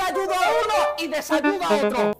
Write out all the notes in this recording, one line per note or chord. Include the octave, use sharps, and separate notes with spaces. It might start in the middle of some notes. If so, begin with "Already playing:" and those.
C5
D#5
F5
D5
D#5
D5
D#4
D4
G#3
G#3
G#3